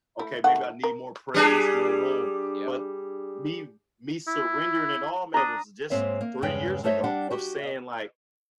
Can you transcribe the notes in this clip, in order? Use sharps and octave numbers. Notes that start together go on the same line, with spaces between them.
A3 E4
D#3 A3 F#5
A#4
G3 D4 G#4
E4
D4 A#5 D#6
G#2 G#3 A#3 C4 C#5 E5
A#3
E2 G2 C#3 G#3 G5
G2 A3 D#4 C5 C#5 E5
G3 D4 G4 D5 F#5
F#4 G4